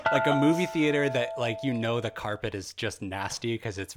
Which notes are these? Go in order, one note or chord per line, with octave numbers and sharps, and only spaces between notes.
E5 A5 F6 F#6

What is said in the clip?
Like a movie theater that, like, you know, the carpet is just nasty because it's